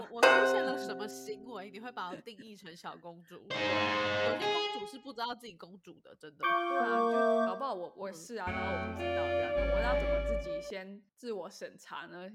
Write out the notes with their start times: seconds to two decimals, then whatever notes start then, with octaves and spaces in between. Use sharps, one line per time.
0.23 C3 C5 F#5
3.51 D#4 C5
4.42 G#4
6.43 F4 C#6 D6 G6
6.81 A#3
7.11 E5
8.47 F2 F#3 A3 G5
8.99 F4 D5
9.56 G#1 C#4